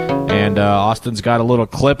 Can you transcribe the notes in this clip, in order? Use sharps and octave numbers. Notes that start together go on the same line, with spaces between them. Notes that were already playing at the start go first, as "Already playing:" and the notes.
Already playing: E3 F#4
C#3
A3